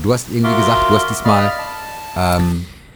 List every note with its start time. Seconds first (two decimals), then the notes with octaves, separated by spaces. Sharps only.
0.44 F4 F#4 A#4 E5 C6 D6
1.25 D5 D#5 F5 B5 F6
1.59 A5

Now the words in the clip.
Du hast irgendwie gesagt, du hast diesmal. Ähm,